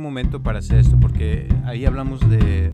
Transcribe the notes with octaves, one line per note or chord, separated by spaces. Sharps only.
C3
D#1
B1
B1
D#2
D#2
C2
C3
C4
D3
A2
E2